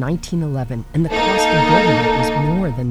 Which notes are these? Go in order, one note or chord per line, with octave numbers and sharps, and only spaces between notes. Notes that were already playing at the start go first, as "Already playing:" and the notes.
A#3 D#4 A4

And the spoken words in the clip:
1911, and the cost of building it was more than